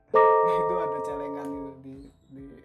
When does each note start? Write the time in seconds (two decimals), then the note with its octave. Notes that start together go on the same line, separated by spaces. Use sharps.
0.14 A4 C5 D#5 A#5 D6 A#6